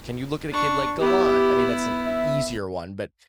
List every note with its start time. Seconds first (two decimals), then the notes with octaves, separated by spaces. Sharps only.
0.51 D4 C#6
1.00 B3 E4 G4
2.06 E5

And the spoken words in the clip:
Can you look at a kid like Gallant? I mean, that's an easier one, but